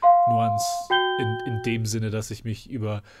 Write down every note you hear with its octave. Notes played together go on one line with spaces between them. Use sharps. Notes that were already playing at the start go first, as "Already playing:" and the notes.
F5 C6
F#4 G5 G6 G7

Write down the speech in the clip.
Nuance in, in dem Sinne, dass ich mich über,